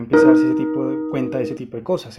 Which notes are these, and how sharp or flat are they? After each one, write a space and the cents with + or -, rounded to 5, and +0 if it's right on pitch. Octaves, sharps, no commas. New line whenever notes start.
D#4 +0 A#4 +30